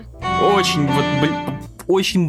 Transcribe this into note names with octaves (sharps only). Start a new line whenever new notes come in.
F2 D3 G3 F#4
D4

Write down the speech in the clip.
да. очень вот очень